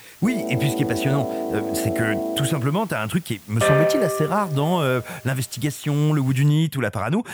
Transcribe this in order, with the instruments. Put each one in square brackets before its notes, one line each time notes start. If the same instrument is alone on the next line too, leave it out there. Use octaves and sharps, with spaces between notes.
[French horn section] A2 G3 A3 B3 C#4 E4
[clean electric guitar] G4 C5 D5 D#5